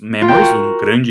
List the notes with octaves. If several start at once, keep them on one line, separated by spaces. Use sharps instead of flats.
F4
G5
A#4
F#4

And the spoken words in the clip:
Memories, um grande